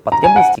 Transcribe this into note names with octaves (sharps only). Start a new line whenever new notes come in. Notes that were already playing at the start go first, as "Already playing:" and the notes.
A#5
G#5
F#5